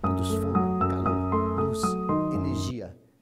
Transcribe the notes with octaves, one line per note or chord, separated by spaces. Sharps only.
F#2 D#6
A3
F#3 D#6
F#2 E6
F#2 D#6
A3 C6
A3 D#6
F#3 D#6
D#3 C6
F#2